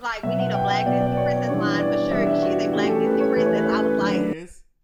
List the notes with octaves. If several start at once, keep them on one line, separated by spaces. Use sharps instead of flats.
B2 F#3 B3 E5
F#5
G5
E5
B2 F#3 B3 D5
D5
C#5
D5
E3 G3 B3 D4 C#5
D5
E3 G3 B3 D4 E5
E5
F#4
E4
E3 A3 C#4 G4
A4
B4
C#5
E3 A3 C#4 B4
C#5
B4
D3 F#3 A3 D4